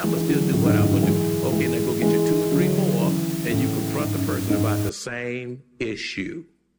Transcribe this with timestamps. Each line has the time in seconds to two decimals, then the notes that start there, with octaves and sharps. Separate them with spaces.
0.03 E3 G#3
0.17 E3
0.28 D3 F#3
0.53 F#2 A2
0.66 G#2
0.77 F#2 A2
0.90 D3 F#3
1.02 E3 G#3
1.52 E3 G#3
2.02 E3 G#3
2.52 D3 F#3
3.01 C#3 E3
3.51 A2 C#3
4.00 G#2
4.14 F#2
4.28 G#2
4.50 G#2